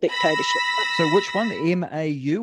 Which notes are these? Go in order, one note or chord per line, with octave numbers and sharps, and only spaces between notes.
B5 E6 A#6 B6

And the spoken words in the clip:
dictatorship. So which one? The M A U